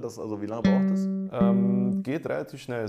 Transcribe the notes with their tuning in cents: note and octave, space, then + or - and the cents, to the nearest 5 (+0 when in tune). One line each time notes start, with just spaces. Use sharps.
G3 -35
G3 -15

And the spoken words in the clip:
Das, also wie lange braucht es? Ähm, geht relativ schnell.